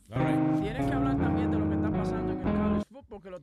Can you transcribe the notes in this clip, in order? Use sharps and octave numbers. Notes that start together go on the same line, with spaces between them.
C3 D#3
A#1 C#3
F2 G#2 D#3
G#1 F#3
E1 B1 B2 G#3